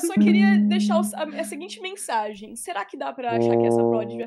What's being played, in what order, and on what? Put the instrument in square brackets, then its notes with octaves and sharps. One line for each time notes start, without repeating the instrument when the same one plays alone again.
[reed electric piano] G#3
[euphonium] A#2